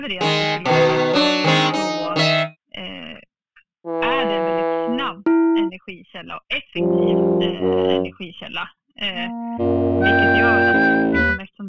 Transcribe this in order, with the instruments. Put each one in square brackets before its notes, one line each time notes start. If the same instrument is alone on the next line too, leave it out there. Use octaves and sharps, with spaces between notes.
[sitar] D#3 G#3
B2 D#3
F#3 D4
D#3 G#3 C4
D#4
D#3 E5
[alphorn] E3
[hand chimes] E4
[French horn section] F#2 F3 G3
F#2
[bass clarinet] A#3
[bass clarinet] F#2 [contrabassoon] A#2
[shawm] G5
[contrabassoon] A1
[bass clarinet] D#2 [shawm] B4